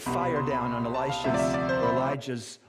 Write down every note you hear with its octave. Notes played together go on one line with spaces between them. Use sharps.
C2 B2 G3 B5
B5
C6
B5
A5
F5
D2 C3 F3 E5
D5
E5
D5
C5
B5